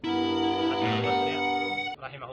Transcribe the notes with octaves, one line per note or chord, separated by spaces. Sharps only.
G2 B3 E4 A#4
A2
F#5